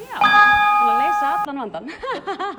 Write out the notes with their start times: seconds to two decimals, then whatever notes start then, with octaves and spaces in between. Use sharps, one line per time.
0.21 G#5 D#6 G#6